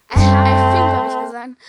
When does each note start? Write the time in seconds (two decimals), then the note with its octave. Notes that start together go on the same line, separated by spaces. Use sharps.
0.16 F#2 G3 A3 C4